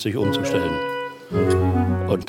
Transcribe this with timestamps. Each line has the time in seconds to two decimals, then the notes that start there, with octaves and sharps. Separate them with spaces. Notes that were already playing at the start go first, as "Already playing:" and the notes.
0.21 C#3 B4
0.43 C#5
0.49 B4
1.31 F#2 G#4
1.45 F#4
1.59 C#4
1.73 B3
1.87 F#3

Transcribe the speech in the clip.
sich umzustellen. Mhm. Und